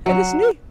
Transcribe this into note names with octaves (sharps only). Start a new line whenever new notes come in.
F#3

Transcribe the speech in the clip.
Het is nu.